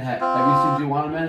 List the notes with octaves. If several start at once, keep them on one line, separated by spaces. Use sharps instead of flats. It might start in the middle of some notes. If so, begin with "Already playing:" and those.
C4 F4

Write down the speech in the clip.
Ha- have you seen Juwanna Mann?